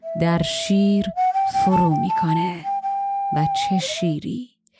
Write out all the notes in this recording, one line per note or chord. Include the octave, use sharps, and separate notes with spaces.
E5
F#5
G5
G5
A5
G5
A5
A5
G5
G5
C5
D#5
E5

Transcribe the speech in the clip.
در شیر فرو می‌کنه و چه شیری؟